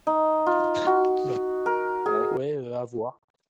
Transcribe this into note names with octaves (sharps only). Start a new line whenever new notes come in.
D#4
F4
F#4
A#4
G#4